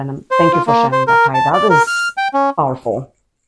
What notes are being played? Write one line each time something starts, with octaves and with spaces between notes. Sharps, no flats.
C5
F4
A#3
C5
A#4
A5
D5
A#4
F6
G5
C#4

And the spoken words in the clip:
And thank you for sharing that, Ty. That is powerful.